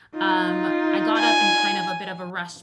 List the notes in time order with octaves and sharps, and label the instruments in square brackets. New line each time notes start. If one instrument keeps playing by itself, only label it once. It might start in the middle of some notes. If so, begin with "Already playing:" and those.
[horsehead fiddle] D#4 F4
[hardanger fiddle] G#5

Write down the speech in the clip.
Um, I got up in kind of a bit of a rush